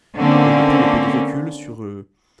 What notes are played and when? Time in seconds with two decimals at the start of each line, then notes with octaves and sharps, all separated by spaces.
0.17 D3 A#3 C4 C#4